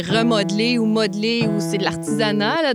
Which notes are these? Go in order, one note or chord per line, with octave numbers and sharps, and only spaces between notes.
E3
E3
D3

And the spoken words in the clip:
remodeler ou modeler ou c'est de l'artisanat.